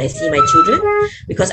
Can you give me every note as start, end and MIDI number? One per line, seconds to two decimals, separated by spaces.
0.15 0.29 75
0.36 0.76 88
0.81 1.03 68